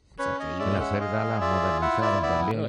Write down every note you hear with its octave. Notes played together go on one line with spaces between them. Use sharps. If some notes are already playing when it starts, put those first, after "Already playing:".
C#4 B4 C#5
C#5 D#5
G#3 D5 E5
E5 F#5
G#4 D#5 F5
F4 D5 E5
E4 E5 F#5
D5 E5
B3 D5 E5